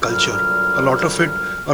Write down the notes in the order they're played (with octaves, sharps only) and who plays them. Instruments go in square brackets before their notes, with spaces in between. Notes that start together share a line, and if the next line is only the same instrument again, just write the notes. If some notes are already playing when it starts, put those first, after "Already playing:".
[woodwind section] D2 A#2 F#3 G3 F6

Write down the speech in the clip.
culture a lot of it a